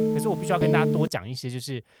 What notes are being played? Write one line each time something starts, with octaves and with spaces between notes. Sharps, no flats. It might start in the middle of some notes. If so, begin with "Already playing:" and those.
Already playing: D#3 A3 D#4 A4
D3 A3 D#4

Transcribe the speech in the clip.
可是我必须要跟大家多讲一些，就是